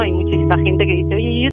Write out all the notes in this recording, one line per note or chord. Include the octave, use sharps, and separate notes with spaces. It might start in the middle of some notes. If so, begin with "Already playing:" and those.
Already playing: E2 E4 G#4
D3 E4